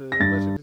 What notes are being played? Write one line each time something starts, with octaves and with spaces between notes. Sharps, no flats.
A#6
G2 A6